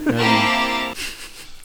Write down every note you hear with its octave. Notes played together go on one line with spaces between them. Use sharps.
A#3 C4 E4 G4 A5 A#5